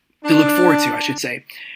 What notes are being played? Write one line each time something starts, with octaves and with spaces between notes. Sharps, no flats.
D4